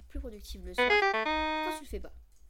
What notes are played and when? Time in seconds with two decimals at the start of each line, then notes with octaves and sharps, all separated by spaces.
0.78 B3
0.90 G#4
1.02 G4
1.14 A3
1.25 D#4